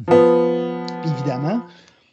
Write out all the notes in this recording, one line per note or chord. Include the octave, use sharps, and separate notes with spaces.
F3 B3